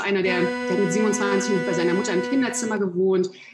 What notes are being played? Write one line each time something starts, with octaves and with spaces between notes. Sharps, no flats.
B3 B4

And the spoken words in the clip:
einer, der, der hat mit 27 noch bei seiner Mutter im Kinderzimmer gewohnt,